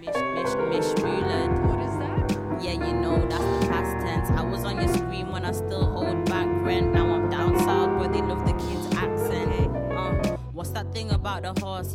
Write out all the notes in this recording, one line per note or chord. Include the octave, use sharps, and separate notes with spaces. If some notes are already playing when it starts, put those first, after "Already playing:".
D5
C3 C#5
C5
C#2 B4
A#4
D#3 A4
C#2 G#4
G4
F#4
C3 F4
C#2
D#3
C#2
F#3 E4
A#2 F4
A#3 E4
A#2 G4
F#3
A#2
A#3
A#2
F4
E3 F#4
G#2
A3
G#2
E4
E3 F4
G#2 F4
A3 F4
G#2 F4
F3
F4
G#2 F#4
G4
G#3 G4
G#2 G#4
F3
G#2
G#3 A4
A#4
G#2
A4
C#3
D5
G#3 C#5
D5
F3 D#5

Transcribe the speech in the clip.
Mish, mish, mish, mullered. What is that? Yeah, you know that's the past tense. I was on your screen when I still owed back rent. Now I'm down south where they love the kids' accent. Uh, what's that thing about the horse?